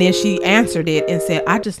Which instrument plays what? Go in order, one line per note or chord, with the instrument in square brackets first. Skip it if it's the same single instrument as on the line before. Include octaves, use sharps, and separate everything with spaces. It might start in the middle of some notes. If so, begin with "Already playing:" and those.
Already playing: [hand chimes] F4 G#4 C5
G4 A#4 D#5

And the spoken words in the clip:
then she answered it and said, "I just